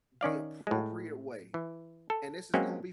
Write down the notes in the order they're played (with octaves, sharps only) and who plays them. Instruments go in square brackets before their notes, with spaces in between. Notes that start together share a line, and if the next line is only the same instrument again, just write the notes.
[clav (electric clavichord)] D#3 C#4 D5 F5
A2 G#3
E3
A4
F#3 G#3 A#3 C4 C#4